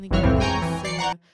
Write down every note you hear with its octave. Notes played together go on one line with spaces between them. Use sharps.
G#1 G2 E3 F#3 C#5 F6
C2 F2 A2 E3 C4
G5 G#5 A#5 C#6 G6
E3
D5 C7 C#7
F#5 A#5 C#6 G6